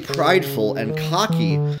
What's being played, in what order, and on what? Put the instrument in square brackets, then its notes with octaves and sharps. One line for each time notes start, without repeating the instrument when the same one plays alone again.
[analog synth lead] C#3
D#3
E3
D3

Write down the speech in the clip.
prideful and cocky